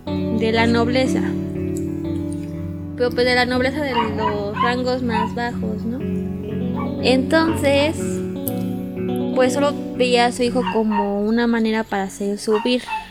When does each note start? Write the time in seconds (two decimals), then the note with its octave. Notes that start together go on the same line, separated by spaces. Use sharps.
0.06 F#2 D3 F#3 D4
0.56 F#2 D3 F#3
1.05 F#2 D3 F#3 E4
1.55 F#2 D3 F#3
2.04 F#2 E3 D4
2.53 F#2 E3
3.02 F#2 E3
3.47 B3
3.53 F#2 E3 C#4
3.97 B3
4.01 F#2 D3 F#3 C#4
4.51 F#2 D3 F#3
5.01 F#2 D3 F#3
5.50 F#2 D3 F#3
6.00 F#2 C#3 F#3 G#3
6.43 G#3
6.48 F#2 C#3 F#3 A3
6.61 B3
6.74 C#4
6.86 D4
6.98 F#2 C#3 F#3 C#4
7.48 F#2 C#3 F#3 A3
7.98 A2 F#3
8.36 C#4
8.47 A2 F#3 B3
8.97 A2 F#3
9.09 B3
9.21 C#4
9.33 D4
9.45 A2 F#3 B3
9.95 A2 F#3
10.45 A2 F#3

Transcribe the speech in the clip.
de la nobleza. Pero pues de la nobleza de los rangos más bajos, ¿no? Entonces, pues solo veía a su hijo como una manera para hacer subir